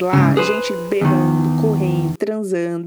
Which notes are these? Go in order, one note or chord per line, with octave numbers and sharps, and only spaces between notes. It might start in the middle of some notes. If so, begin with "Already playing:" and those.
G#2 C#3
G#4 B4 C5
E2 D#3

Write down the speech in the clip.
lá, gente berrando, correndo, transando,